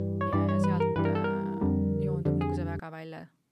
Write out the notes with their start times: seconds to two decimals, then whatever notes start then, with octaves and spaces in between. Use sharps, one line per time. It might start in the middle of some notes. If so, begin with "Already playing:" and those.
Already playing: G2 E3 G3
0.21 C#5
0.33 G2 E3 G3 D5
0.49 C#5
0.64 B4
0.80 A#4
0.96 G2 E3 G3 B4
1.05 A#4
1.15 A4
1.24 A#4
1.61 F2 D3 G3
2.25 F2 D3 G3
2.41 G#4